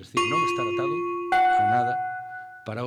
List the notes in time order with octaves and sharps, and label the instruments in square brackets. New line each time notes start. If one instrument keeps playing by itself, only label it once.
[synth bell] F4 C#6 D#7
[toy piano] F#5 [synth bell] F#6